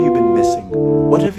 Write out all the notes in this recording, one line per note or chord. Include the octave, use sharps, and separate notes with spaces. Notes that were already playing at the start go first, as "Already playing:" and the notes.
Already playing: B2 B3 F4
D3 A3 E4 A4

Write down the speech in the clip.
you been missing? What have